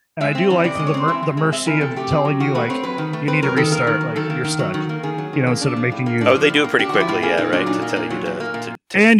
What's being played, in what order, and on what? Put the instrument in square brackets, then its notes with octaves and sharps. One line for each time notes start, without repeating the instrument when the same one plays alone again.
[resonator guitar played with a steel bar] G#3 E5
C4
E3
C3 D5
G#3 D#5
C#5
C4 C5
E3 E5
C3
G#3
C4 E5
E3 A#4
C3 A4
A3 G4
C4
F#3
D#3 F#4
A3 B4
C4 C#5
F#3 B4
D#3
A3
C4 B4
F#3 A#4
D#3 A4
A#3 A#4
D#3
F#3
D#3 A4
A#3
D#3
F#3
D#3
A#3
D#3 G#4
F#3
D#3
A#3
D4
F3
A2
A#3
D4
F3
A2
A#3
D4 G4
F3 F#4
E4
A2
A#3 G#4
A#2 D#4
F#3 D4
A#2 D#4
A#3
A#2
F#3
A#2
A#3
A#2